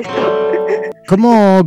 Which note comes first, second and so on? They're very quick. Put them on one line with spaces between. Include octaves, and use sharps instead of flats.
F#3 C4 A3 G3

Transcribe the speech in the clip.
esto. ¿Cómo,